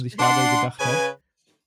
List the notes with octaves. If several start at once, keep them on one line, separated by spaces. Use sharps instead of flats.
D4 F#5 C6
C#3 B4 G#5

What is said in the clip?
sich dabei gedacht hat.